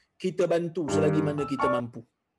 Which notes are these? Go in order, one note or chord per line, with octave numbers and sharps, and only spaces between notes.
G2 D#3 G3
E6
D5 A5 C#6 F6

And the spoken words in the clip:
Kita bantu selagi mana kita mampu.